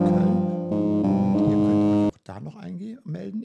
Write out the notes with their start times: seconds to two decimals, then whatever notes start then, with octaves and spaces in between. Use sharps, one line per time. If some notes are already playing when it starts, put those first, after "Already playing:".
Already playing: G2 F3
0.71 G#2
1.03 G2
1.35 G#2